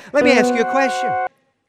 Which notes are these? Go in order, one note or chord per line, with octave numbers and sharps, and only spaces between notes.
B3 F#4 C5 F#5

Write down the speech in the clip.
Let me ask you a question.